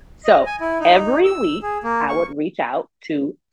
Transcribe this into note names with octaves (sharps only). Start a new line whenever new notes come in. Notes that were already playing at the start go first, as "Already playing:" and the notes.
D#5
G#5
E4
D#4
E6
G#4
A#3
C#6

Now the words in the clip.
So, every week I would reach out to